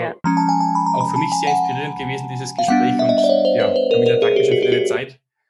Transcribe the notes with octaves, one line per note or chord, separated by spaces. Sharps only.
F3 G#3 C#4 A#5
A5
G#5
A5
B5
A#5
B5
A5
G#5
F#5
F5
G3 B3 D4 F#5
E5
D#5
E5
D5
C#5
C5
B4
C5
A#4
A#4
G#4
G4
F#4
G4
F#4